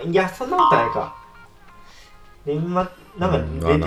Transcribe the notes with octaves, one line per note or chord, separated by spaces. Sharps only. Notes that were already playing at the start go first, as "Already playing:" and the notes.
A#5 C6 C#6 D#6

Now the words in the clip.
いやそんなことないか。年末なんかうんあなんか。